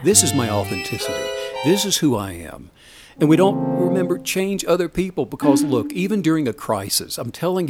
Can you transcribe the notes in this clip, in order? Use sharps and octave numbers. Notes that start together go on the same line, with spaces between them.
G2 A4 F5
G4 E7
G#4 B4 C5 E5 F#6
C5 G5 A5 A#5
C#3 E3 F3 A3 A#3 C4
C#4 D4